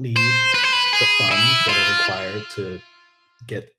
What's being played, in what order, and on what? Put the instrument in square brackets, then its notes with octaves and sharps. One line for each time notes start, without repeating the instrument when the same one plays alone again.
[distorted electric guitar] C5
B4
C5
B4
G#4
E4
F4